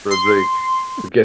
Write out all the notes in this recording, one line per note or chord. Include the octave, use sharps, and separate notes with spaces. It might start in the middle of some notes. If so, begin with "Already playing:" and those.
C6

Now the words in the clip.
peux dire que